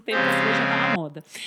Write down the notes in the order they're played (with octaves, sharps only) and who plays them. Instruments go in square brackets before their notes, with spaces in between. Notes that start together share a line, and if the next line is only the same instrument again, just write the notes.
[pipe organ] C#3 F3 G#3 C4 G4